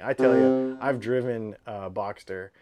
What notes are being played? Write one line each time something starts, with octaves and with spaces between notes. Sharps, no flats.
C3